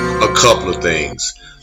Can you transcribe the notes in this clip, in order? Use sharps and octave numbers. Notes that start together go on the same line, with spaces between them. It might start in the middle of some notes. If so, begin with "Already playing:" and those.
Already playing: C#2 B2 F3 F#3 B3 F#4